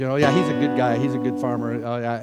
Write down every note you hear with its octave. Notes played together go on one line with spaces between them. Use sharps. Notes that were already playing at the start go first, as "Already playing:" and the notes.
B3 D4 F#4 B4 C#5